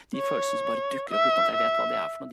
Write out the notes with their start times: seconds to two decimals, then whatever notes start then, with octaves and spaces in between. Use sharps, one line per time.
0.16 C#5
1.09 E5
1.55 E5